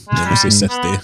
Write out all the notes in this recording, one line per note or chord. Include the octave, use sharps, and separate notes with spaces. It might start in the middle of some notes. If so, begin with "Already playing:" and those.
G#3
G3
B3